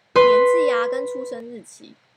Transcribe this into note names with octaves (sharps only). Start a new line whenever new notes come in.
B4 C6